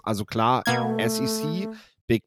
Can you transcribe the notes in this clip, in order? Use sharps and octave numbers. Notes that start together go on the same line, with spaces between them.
B2 A#3 G#6
A3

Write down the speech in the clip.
Also klar, SEC, Big